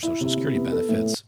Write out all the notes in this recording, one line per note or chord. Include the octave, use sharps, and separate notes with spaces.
E4
C3
C3
B3
A4
A2